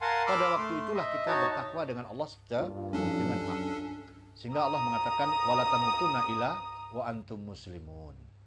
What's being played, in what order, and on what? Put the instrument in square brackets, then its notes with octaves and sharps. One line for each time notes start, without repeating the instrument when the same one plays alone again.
[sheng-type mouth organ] A#4 F5 F#5 G#5 A5 C6
B5 C6 D6 E6 F6
A3 C6
D#5 E5
D#4 F#4 C#5 A5
[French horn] G2 [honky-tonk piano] A#3 F4
[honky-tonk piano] F#2 D#3 F3 [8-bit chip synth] C#4 D4 A4
[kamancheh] A#5 D#6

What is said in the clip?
Pada waktu itulah kita bertakwa dengan Allah dengan hak. Sehingga Allah mengatakan wala tamutunna wa antum muslimun.